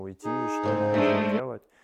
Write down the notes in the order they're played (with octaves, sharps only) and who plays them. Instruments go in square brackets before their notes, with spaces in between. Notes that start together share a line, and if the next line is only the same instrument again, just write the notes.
[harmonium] D#4 G#4
[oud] G#2 C#3 C4 [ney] C5
[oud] G#2 E3 [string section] G#3 A3 D4